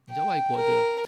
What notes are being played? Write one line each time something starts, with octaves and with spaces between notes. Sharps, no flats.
G5
A#4